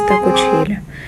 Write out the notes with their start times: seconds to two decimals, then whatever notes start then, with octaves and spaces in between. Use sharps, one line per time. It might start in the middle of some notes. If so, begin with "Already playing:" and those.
Already playing: G#4
0.10 C6
0.22 C4
0.34 D6